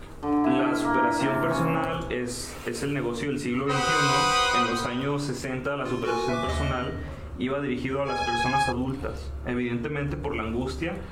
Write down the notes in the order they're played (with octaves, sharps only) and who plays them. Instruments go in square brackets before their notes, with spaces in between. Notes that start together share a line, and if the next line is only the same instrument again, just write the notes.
[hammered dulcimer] D3
E4
A#3
C3
C#4
[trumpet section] G4 B4 C5 F#5 B5 D#6
[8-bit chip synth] F4
F#4 B4 G#5
E5 D6
D#2 D#5
[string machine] G#5